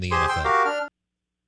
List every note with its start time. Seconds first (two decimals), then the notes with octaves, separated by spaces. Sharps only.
0.11 G4 G#4 C5 C6
0.29 G5 C6 E6
0.44 F#4 G4 A#4 F5
0.65 D4 F6